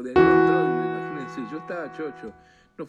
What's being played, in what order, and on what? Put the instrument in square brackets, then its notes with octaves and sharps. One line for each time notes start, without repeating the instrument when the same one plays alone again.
[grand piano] E3 F#4